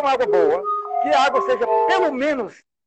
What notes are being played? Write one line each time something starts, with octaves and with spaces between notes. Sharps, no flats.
G4 G#4
D#6
F5 F#5
G4 C6 C#6
G#4 A#4 E5 A5